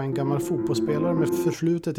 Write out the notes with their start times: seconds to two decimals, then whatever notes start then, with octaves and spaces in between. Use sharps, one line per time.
0.12 F3
0.28 F3
0.43 F3
0.58 A2
0.72 A2
0.88 C4
1.02 C4
1.17 F3
1.33 F3